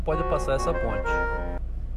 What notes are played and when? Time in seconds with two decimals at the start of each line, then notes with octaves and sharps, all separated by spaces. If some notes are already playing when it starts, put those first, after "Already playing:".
0.10 F3 F#4
0.34 A#2
0.57 F2 F#4
0.74 C5
0.81 F2
0.88 C5
1.04 F2 A#4
1.28 F2